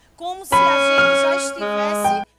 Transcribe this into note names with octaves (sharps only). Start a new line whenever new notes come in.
C#4 B5
F6
G#3
G5